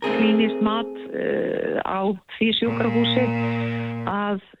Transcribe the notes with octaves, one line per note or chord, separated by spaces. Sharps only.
A3 C4 G#4 A#4
A#2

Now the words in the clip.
klínist mat uh, á því sjúkrahúsi að,